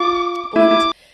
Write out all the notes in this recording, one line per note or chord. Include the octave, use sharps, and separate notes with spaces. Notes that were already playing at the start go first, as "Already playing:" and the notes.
Already playing: F4 D6
E4 D6
E4